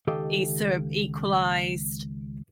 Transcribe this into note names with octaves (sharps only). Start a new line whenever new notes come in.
C#2 D#3 G4 A4 D#5 F5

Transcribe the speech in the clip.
he sort of equalised.